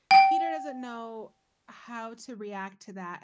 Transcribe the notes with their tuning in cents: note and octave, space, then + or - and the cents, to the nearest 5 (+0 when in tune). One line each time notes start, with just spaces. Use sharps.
G5 -20